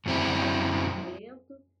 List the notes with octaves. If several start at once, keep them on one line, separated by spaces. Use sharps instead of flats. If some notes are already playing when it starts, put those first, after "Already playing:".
F#2 F#3 C4 E4